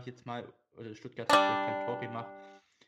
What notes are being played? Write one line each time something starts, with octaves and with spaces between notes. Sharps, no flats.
G3 D4